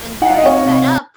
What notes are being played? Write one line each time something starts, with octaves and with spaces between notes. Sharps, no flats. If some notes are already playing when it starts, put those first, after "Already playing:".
D#4 F#5
F5
D#5
C4 C#5 F5
C3